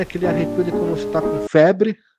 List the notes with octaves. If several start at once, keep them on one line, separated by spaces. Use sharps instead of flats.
A#2 G3 D4 G4
G#3 D4 G#4
G#3 D#4 G#4